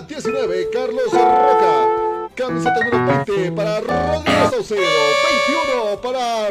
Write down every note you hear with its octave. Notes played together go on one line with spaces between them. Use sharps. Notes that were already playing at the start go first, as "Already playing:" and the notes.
A4 D#7
F4 A4 B4 F#5
E3
F#5
A#6
B2
C#3
E3
E2 D5 F#5
F2 A2 G#3 D4
C#5 D5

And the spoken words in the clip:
19. Carlos Roca. Camiseta número 20 para Rodrigo Saucedo. 21 para